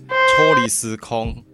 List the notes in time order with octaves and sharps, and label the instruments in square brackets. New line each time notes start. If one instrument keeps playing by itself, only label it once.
[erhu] C5